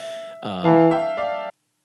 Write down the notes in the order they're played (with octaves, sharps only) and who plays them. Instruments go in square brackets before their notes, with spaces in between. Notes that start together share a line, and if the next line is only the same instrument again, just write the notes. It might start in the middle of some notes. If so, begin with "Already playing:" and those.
Already playing: [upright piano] E5
[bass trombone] E3 [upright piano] F5 A5
[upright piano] E5 G5
D5 F5